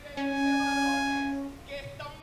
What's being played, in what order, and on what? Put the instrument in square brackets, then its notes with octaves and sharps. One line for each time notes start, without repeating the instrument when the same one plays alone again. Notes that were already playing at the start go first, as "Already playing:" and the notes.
[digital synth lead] C#4 [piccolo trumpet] G#5